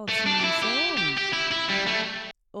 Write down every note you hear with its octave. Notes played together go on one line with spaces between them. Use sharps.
A3
D4
G4
E4
G4
G4
G4
E4
E4
G3
A3